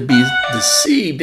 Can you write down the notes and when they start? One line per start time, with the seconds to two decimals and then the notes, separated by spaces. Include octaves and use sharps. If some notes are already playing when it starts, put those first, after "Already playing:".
0.10 F#5
0.44 D5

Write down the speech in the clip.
be deceived